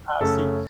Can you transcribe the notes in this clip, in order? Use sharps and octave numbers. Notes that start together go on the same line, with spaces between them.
F#2 C#3 A3 C#4 A4